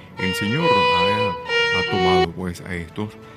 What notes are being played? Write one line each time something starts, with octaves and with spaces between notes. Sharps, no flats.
A#4
B4
A#4
F#4